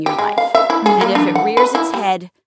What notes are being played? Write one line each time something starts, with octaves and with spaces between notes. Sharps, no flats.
G4
G#3
F5
E5
E4
G#4
A#3
D4
F#5
B4
E4
G3